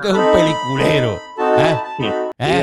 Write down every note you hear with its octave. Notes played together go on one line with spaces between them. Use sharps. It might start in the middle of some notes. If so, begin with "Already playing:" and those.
C4 D#4 A4 B5
C4 D#4 A4
C4 D#4 F#4 A4 A5
A5
B5
A5
A5
C4 D#4 F#4 A4 B5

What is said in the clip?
que es un Ah. peliculero. ¿Ah? Sí. ¿Y Ah.